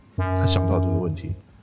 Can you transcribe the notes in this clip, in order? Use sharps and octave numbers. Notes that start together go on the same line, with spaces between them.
F#2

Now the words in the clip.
他想到这个问题，